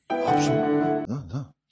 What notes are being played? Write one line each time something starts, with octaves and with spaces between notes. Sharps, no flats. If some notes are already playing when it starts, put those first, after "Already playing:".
B3 E4 G5
D3 F#5
A3 E4
D3
A3 E4